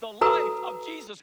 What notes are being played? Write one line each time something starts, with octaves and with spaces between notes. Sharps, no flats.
F#4 A4 B4 A#5 E6